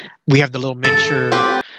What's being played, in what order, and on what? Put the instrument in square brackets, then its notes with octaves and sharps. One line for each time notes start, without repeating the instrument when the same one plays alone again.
[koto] A4
[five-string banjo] C4 G4 B4